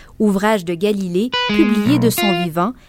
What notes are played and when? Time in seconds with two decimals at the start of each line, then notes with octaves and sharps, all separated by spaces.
1.34 B4
1.49 G#3
1.86 B1
2.18 F4